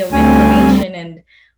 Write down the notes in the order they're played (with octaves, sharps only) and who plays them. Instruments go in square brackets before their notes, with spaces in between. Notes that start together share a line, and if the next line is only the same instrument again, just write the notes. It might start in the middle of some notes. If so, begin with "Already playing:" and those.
[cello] D2 [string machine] G3 C4 [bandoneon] C#4 G#5